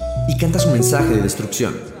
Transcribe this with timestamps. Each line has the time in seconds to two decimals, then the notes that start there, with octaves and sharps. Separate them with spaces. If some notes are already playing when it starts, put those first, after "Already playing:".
Already playing: B1 E5
0.16 B2
0.59 B2 D5
0.80 F#4
0.99 B1 E4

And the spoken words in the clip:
y canta su mensaje de destrucción.